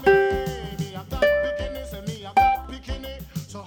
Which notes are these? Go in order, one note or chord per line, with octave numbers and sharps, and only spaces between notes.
G4
D5
G5